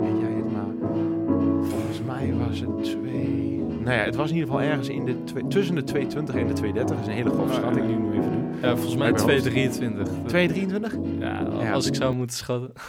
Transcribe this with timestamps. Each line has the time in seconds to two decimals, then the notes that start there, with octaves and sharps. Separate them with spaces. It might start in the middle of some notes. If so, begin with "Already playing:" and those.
Already playing: A1 G#2 F#3 A3 E4
0.36 E2 B2 A3
0.81 A1 G#2 E3
1.27 F#2 D#3 A3 C#4 E4
1.73 A1 G#2 D#3
2.20 F#1 F#2 D#3 A3
2.66 A2 G#3 C#4 E4
3.11 F#2 C#3 E3 G#3 C#4
3.57 D#2 D#3 G#3 B3
4.03 A2 E3 A3 D#4
4.50 E2 C#3 G#3 C#4
4.95 A2 E3 B3 E4
5.41 E2 C#3 G#3
5.87 B1 A2 F#3
6.34 F#2 D#3 G#3
6.79 G#1 G#2 F#3
7.25 E2 D#3 G#3 C#4 E4
7.71 B1 B2 A3 E4
8.16 E2 D#3 F#3
8.63 G#2 E3 B3 D#4
9.09 F#1 E2 D#3 F#3 C#4
9.54 C#2 B2 F#3 A3 D#4
10.00 G#1 F#2 D#3
10.46 E2 B2 G#3 D#4
10.93 F#1 F#2 E3 A3
11.38 A1 G#2 E3 G#3 C#4
11.84 E1 D#2 C#3 G#3